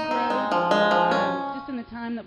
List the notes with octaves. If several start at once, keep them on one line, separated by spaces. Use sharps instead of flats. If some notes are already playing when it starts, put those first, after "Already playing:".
Already playing: D#4
C4
G#3
F3
G#3
F3
C#4